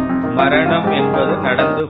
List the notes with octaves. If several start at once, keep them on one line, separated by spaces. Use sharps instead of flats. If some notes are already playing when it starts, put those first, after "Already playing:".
Already playing: C3 D#4
F2
D#3
F2 F4
C3 G4
G#2 F4
G#2 G4
D#3 G#4
D#3
G2
G2
D#3 D#5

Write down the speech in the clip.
மரணம் என்பது நடந்து